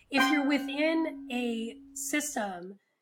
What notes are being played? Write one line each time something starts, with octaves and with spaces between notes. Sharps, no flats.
C#4 G5 C6 F#6 G6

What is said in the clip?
If you're within a system